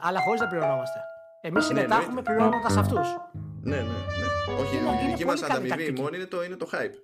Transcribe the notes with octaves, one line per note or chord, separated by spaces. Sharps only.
F#5
F6
E5 G#5
D#4 E4 F6
F5
A3
A#5
G2
G1
F4
D#1 G#2 D#3
F#2 C#4 D5
E2 D5
G1 G#3 B3 C#5
D2 A2 F#5